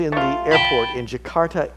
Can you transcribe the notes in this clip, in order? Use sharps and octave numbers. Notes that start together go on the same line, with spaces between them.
A3 F4
G5 A5 B5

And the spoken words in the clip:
in the airport in Jakarta,